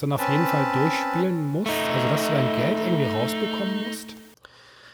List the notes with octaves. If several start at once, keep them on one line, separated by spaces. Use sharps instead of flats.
C4 C#4 B4 A5
A3 D#4